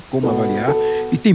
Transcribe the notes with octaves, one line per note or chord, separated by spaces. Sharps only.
B2 B3 A4
A4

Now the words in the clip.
como avaliar, e tem